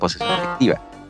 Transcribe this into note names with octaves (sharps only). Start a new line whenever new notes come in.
A#3
F#3
F3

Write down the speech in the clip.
posesión efectiva.